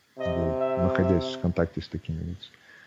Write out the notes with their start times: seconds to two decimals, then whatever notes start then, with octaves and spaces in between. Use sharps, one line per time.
0.19 C3 D#5
0.60 E5
1.01 E5